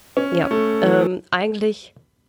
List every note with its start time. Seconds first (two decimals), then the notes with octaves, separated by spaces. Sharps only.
0.17 C#4
0.51 A3
0.83 E3